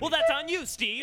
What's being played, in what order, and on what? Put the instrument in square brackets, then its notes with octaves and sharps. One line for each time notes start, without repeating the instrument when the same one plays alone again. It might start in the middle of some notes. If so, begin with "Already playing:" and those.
[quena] E5